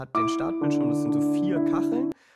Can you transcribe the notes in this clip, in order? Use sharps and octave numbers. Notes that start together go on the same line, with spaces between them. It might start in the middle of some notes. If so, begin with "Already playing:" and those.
E4 D6
D3
D3
E4